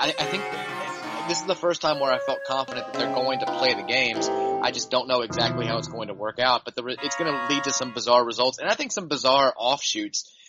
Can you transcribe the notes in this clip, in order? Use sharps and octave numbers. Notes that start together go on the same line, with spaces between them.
C5
C#3 F#4 G#4
G3 F#4
C3 F4
F4
A2 D#4
C#5
C4 D#5
C#3 C5 E5 G5
D#4 F4 B4
A2 E3 C4 D#4 G4 A4
E2 B2 D#3 F3 E4 C5
C#5 F5 A#5 B5 C#6 D#6